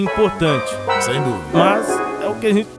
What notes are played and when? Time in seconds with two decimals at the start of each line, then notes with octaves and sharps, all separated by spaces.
0.06 A4 C#5 E5 G#5 B5
0.46 C5 D#5 D6
0.87 A#4 C5 F#5 G5 B5 E6
1.15 F#4
1.53 C#4 D4 E4 F#4 C5 D5
1.88 E4 F#4 G#4 G#5